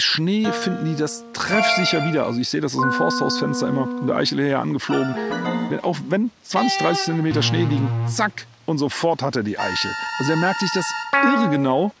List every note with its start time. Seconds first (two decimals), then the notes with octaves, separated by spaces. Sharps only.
0.44 A#3
1.50 A3 D5 F5 D7
2.79 B3 C6 F#6
4.89 E5 F#5 A#5 D6 F6 A6
5.01 E6
5.14 A3 F4 G#4 A#4
5.30 F3 B3 D4 B5 F#6
5.44 A#3 D#4 C5 F#5 A5 A#5
6.57 G4
7.31 A#2
9.58 A5 A#5 F6
11.13 C#4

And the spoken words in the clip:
Schnee finden die das treffsicher wieder. Also ich sehe das aus dem Forsthausfenster immer, um der Eichel her angeflogen. Wenn, auch wenn 20, 30 Zentimeter Schnee liegen, zack, und sofort hat er die Eichel. Also er merkt sich das irre genau.